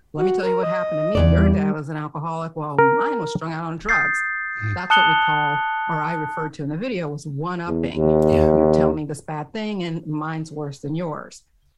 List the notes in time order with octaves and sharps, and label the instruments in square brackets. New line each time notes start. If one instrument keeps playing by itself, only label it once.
[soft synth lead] F#4
A#4
D#5
[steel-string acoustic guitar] E2 G#2 D5
[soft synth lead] G3
[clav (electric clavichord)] A#4
[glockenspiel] D#6 G6 A6 C7
A5 D#6 F#6 C#7 F7 G7
[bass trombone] E2
D#2